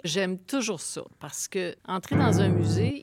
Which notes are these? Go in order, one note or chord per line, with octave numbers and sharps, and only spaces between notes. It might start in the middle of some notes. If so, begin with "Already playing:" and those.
D#2 G#2 D3 E3 F3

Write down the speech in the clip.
j'aime toujours ça. Parce que entrer dans un musée,